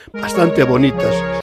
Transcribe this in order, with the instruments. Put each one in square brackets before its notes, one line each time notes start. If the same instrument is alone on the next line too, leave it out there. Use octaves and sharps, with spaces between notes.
[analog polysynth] G#3 A#4
G#3 C#5
C#2 A#4
C#2 G#4
F3 C#5
A#4
F3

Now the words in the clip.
bastante bonitas.